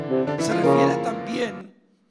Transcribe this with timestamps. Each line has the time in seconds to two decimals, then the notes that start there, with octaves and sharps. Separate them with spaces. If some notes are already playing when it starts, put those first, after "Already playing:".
Already playing: D3 E3 D4 E4
0.09 C3
0.27 D3 D4
0.38 E3 E4
0.51 F3 F4
0.63 C#3 A#3 A#4